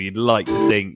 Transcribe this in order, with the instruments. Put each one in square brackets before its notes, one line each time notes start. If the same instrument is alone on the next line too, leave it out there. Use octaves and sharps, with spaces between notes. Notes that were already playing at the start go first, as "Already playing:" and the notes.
[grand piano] D3 A3 D4 G4 [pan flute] E4